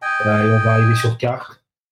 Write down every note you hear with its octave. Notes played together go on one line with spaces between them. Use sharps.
D#5 G5 G#5